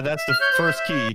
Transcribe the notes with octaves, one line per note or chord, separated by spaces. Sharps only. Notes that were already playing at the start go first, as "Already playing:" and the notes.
E5
F6
C#5 G6
C5
E5
E5
C#5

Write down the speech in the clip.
that's the first key. You